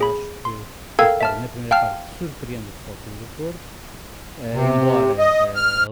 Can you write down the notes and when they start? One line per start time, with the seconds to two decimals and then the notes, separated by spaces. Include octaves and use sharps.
0.01 G#4 B5
0.45 C6
0.99 A4 A#4 F5 G5 E6 G#6
1.21 E5 A5 F6
1.71 F5 G5 A5 F6
4.53 C3
5.19 D#5
5.55 F6